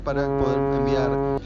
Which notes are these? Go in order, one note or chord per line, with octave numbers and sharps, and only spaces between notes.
C#3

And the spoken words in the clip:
para poder enviar